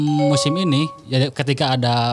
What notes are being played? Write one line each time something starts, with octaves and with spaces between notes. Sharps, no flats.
G5
C#5
C#6